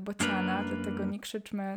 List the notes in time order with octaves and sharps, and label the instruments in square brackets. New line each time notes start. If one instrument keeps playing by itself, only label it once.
[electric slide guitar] F#2 A#3 D4 A#4 B4